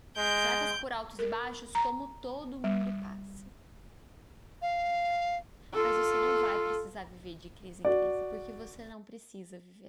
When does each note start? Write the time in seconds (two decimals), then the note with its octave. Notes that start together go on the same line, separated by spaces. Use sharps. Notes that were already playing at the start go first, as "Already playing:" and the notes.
0.17 G#3 G6 D7
1.19 A#4
1.75 A#5
2.64 G3
4.62 F5
5.73 F4 A4
7.85 F#4 D5